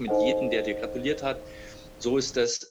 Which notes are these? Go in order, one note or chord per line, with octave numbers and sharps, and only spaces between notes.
D#4 A4 C5 D#5 F#5